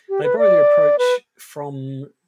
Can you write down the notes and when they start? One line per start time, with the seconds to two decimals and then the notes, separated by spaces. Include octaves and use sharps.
0.09 G4
0.23 B4
0.38 D5
0.99 B4